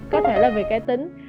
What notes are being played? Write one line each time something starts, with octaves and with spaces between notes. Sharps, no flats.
G#4
F5
D#5